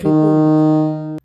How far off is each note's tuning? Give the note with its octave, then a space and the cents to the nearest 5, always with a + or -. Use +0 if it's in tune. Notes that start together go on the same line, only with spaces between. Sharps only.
D#3 -10